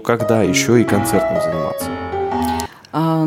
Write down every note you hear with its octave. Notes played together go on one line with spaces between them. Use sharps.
D#5
C#3
E4
B1
E5
D#5
C#5
F1
G4
E2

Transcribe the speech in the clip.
когда еще и концертом заниматься? А,